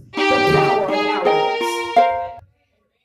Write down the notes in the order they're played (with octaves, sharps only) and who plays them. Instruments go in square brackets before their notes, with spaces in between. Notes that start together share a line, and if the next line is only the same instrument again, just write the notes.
[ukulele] D#4 [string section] G4
[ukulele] G#4 D#5 G5
[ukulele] D#4 [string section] G#4
[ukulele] G#4 D#5 G5 [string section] A#4
[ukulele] F4
C5 F5